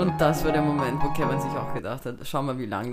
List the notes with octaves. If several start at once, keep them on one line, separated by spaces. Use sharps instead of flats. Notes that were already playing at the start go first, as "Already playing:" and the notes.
Already playing: D#2
G#5
D#5 F#5
C#3 F3
D#5 F#5
D#2 A#5 C#6
G#5 B5
C#3 F#3 A#3 A#5 C#6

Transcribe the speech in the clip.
Und das war der Moment, wo Kevin sich auch gedacht hat, schau mal, wie lang